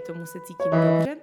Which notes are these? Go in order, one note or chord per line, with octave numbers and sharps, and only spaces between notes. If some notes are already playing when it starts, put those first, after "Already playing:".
Already playing: B4
C#5
E3 B4 D#5